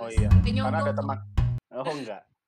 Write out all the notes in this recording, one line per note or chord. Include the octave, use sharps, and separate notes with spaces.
G#2
F#2
G#2
B2